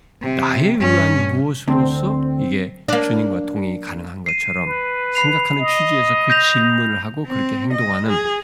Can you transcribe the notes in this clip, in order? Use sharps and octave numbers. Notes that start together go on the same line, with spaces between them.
C3
G2 C#4
D2 C4
A#3 D4
C7 D#7
B4
B5 C7 F7
D#5
G6 A#6 F7
C4
D#5
G#4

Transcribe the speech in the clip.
나에 의한 무엇으로서 이게 주님과 동행이 가능한 것처럼 생각하는 취지에서 그 질문을 하고 그렇게 행동하는